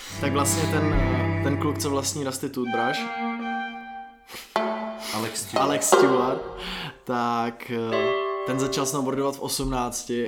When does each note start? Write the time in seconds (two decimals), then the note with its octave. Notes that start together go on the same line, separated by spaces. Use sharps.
0.11 G2 E3
2.65 G5
2.98 A#3
3.41 G5
4.56 A3
5.56 D#5
5.92 G4 A#4 C5
7.92 G4 D5 E5 C6 C#6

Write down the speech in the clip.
Tak vlastně ten, ten kluk, co vlastní Rusty Toothbrush, Alex Stewart. Alex Stewart, tak ten začal snowboardovat v 18